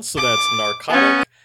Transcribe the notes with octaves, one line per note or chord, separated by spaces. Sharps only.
D6
B3 C#4